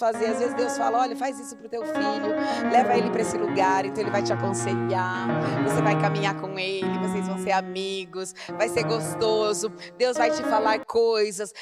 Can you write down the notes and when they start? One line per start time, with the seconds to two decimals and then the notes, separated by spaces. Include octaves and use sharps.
0.14 A#3
0.29 C4
0.43 C#4
0.57 C#4
1.81 D#4
1.95 C#4
2.23 D#4
2.37 C#4
2.50 A#3
2.64 A#3
2.79 G#3
2.93 F#3
3.20 F3
3.48 C#3
4.03 A#2
4.32 A#2
4.59 A#2
5.15 A#2
5.29 D#3
5.42 C3
5.57 C#3
5.70 D#3
6.82 F#3
8.49 F3
8.77 D#3
9.05 F3
10.15 D#4
10.29 D#4
10.43 C#4
10.57 C4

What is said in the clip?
fazer? Às vezes Deus fala, olha, faz isso para o teu filho, leva ele para esse lugar, então ele vai te aconselhar, você vai caminhar com ele, vocês vão ser amigos, vai ser gostoso, Deus vai te falar coisas,